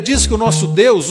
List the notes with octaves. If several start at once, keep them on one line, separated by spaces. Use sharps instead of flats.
C#2
D#3